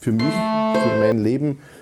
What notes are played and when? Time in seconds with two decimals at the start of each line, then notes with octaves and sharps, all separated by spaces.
0.19 A3 C6
0.74 C5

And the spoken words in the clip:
für mich, für mein Leben,